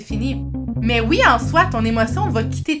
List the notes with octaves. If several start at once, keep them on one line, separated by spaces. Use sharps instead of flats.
C2 C3 C#4
C#4
C4
A#3
C3 B3
C2
A#3
B3
C#4
G#1 G2 D3 C4
A#3
F#1 F#2 C#3 B3
B3
C4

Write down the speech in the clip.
fini. Mais oui, en soi, ton émotion va quitter